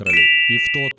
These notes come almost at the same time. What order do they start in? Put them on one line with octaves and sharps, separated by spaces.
E7 D7 B6 F7